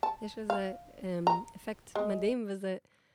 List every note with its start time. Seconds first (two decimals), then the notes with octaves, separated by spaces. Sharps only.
0.03 A5
0.50 F5
1.27 A#5
1.95 G#3